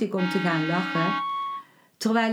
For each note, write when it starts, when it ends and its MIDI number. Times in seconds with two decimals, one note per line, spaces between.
0.17 1.18 61
0.17 1.18 63
0.95 1.57 85